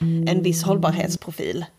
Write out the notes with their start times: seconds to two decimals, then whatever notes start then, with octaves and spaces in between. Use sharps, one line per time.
0.01 E3
0.66 E3
0.88 F#3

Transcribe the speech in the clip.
en viss hållbarhetsprofil.